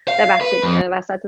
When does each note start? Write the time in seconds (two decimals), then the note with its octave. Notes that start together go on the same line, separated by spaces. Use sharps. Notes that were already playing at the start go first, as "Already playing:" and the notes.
0.08 F5
0.41 B4
0.63 F2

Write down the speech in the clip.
ببخشید وسط